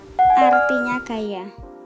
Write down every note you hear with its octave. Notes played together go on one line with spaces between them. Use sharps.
F#5
G#5
D5
F6